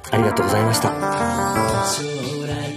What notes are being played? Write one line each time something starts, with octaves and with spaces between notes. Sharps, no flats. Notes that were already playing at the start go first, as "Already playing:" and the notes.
A#3 G4
F4
A#3 E4
F4
E3 C4
F4
E4
A#3
D4
D3 D4
G3
A#3
G3
A2 E4
G3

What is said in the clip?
ありがとうございました。将来